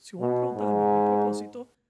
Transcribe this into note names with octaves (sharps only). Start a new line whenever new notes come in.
B2
G#2